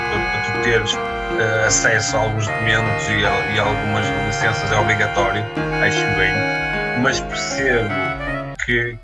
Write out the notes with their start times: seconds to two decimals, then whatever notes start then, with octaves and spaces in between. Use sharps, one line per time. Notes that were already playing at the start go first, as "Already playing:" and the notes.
Already playing: C2 A#2 F#5 G#5
0.15 F3
0.54 A#2
0.81 G#5
0.92 A#3 F5 G5
1.30 F3
1.69 C#3
2.08 C#3
2.36 E5
2.47 D#2 D#5 F5
2.86 D#2
3.24 D#2 F#5 G#5
3.63 C#3 F5 G5
4.03 C#3
4.41 D#2
4.79 F4
5.18 F4
5.57 D#3 G#5
5.71 F#5 G#5
5.96 F4
6.34 C#4
6.73 G#3
7.12 F4
7.31 E5 F#5
7.50 C#4 F5 G5
7.70 F5 G5
7.89 C#3 E5 F#5
8.19 D5
8.27 C#3 D#5
8.33 E5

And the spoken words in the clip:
para tu teres eh, acesso a alguns documentos e, a, e algumas licenças é obrigatório, acho bem, mas percebo que,